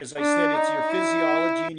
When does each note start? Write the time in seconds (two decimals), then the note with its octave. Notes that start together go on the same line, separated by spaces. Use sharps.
0.19 D4
0.54 D#4
0.90 E4